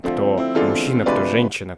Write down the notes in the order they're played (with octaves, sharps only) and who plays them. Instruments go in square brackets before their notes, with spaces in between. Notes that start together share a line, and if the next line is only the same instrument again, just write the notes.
[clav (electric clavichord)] F2 D3 F3 [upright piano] A3 C4
[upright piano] C4 E4
[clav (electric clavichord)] E2 D3 G#3 D4 [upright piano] F4 A4
[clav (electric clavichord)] D2 C3 F3 G#3 D4 [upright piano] B4 D5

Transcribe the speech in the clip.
кто мужчина, кто женщина,